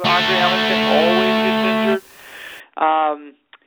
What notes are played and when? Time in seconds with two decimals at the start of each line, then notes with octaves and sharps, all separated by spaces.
0.05 A3 F#4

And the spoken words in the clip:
Andre Ellington always gets injured. Um,